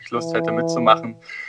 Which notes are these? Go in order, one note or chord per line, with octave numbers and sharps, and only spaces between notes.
E3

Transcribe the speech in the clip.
ich Lust hätte mitzumachen.